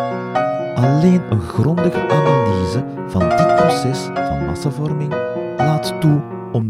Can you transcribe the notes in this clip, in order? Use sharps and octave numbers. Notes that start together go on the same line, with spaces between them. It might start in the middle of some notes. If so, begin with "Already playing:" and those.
Already playing: B2 C#5 F5
F#3
C#3 D#5 F#5
F3
B2 C#5 F5
F#3
A#2
F#3
A#2 B4 D#5
F#4 A#4
F3
A#4 C#5
B2 A#4 C#5
F#3
C#3
F#3
A#2 D#5
F5
D#5
F3 F5
B4 D#5
C#3 D#5 F#5
F#3
C#3 C#5 F5
F3
B2
F#3
A#2 B4 D#5
F3
A#2 D#5 F#5
F#3
A#2
F#3